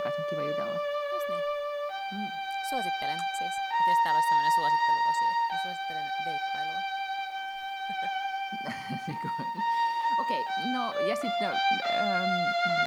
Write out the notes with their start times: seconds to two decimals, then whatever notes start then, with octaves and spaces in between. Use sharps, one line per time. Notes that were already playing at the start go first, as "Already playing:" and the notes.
Already playing: D5
1.91 G5
3.72 A#5
5.52 G5
7.33 G5
9.12 A#5
9.58 A#5
10.02 A#5
10.48 G5
10.93 D5
11.23 F5
11.53 G5
11.83 F5